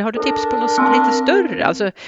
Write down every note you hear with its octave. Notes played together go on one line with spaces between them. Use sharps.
D4 A4 A#4
C4 A5 C6 E6